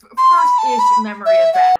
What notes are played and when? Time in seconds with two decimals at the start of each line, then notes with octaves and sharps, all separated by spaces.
0.18 C6
0.38 B5
0.58 A5
0.79 B5
1.26 E5
1.54 F#5